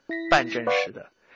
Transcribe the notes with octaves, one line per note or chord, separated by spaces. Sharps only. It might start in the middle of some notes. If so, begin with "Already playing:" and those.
E4 A#6 B6
B4 D5 F5 F#5 C#6